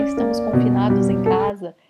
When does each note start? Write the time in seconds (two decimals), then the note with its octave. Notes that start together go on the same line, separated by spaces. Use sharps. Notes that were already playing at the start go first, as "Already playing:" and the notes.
Already playing: C#4 D5
0.17 A#3
0.53 B2
0.90 G3
1.26 A4